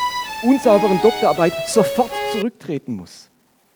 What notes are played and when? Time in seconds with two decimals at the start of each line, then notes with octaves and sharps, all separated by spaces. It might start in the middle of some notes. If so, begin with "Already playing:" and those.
Already playing: B5
0.27 A5
0.63 D#4 G#4 G#5
1.01 F#5
1.38 E5
1.74 C#5
2.12 G#4 C#5